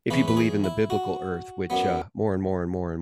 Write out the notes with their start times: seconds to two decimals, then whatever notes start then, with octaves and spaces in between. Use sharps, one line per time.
0.10 E2 E3 C#4 B4
0.28 B4
0.37 G#4
0.64 E4
0.90 F#4
1.70 F#2 F#3 B3